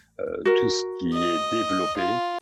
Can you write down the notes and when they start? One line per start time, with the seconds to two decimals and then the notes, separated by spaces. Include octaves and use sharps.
0.45 F#4 A#4
1.14 D#5
1.98 F4